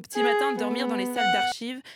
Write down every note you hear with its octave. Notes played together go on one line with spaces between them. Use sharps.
G#4
B3
F#5